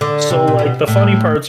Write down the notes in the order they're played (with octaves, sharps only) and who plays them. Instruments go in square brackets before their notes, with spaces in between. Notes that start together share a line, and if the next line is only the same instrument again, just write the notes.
[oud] D3
C3
A#2
B2
A2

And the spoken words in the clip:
So like the funny parts